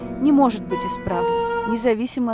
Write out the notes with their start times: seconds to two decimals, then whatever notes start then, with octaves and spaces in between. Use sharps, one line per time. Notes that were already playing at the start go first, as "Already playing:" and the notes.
Already playing: A#2 F#3 B3 E4
0.71 B4
1.12 A#4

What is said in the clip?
не может быть исправлен, независимо